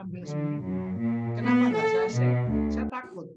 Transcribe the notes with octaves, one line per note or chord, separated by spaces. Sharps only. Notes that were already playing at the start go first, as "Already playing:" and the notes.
D3
F#2
A#2
B3
A4
B2
D2